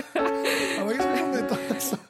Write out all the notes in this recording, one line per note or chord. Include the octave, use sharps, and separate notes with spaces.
C#4 A4
C#4
C#4 F#4
C#4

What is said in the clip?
Ampak jaz mislim, da je to.